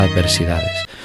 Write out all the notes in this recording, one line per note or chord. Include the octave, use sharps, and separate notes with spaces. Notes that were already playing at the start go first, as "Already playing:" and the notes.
Already playing: F#2 D#3 D#5
E5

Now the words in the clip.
adversidades.